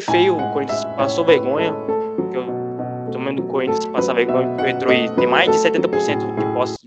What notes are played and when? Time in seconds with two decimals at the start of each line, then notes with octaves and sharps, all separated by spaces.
0.08 A2 G#5
0.38 G#3 F#5
0.68 G#3 E5
0.99 A2 C#5
1.28 A2 B4
1.58 G#3 A4
1.88 A3 A4
2.18 F#3
2.48 B2
2.79 B2
3.08 A3
3.38 F#3
3.67 A3 A4
3.98 F#3 B4
4.28 B2 E5
4.58 B2 F#5
4.88 A3 D#5
5.17 F#3 B4
5.47 A3 A4
5.78 F#3
5.93 G#4
6.08 A2
6.37 A2 G#4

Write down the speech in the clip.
feio, o Corinthians passou vergonha, que eu tamanho do Corinthians passar vergonha pro Retro e ter mais de 70% de posse